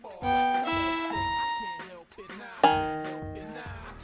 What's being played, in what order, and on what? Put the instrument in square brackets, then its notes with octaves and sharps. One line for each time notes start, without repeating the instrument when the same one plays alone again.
[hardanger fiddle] B3 G5
E4 E5
A#5
[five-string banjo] D#3 G#5